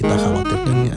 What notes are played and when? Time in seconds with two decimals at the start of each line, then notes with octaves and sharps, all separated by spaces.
0.03 D#3 G#3
0.18 A#3
0.34 F#4
0.45 D#4
0.55 F#4
0.65 D#4
0.73 F#4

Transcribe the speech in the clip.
kita khawatirkan ya.